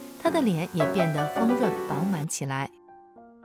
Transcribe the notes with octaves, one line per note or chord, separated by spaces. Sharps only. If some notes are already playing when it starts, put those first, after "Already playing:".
Already playing: B2 C#4
F#2 C#3 F#3
F#2 C#3 F#3 C#5 E5
E5 G5
D5 F#5
G2 F#3 C#4 D5 F#5
G4 B4
F#4 A4
F#4
G2 F#3 C#4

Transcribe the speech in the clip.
她的脸也变得丰润饱满起来。